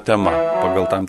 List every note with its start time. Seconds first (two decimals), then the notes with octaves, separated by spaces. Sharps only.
0.22 E3 E5
0.52 F#3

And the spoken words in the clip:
tema. Pagal tam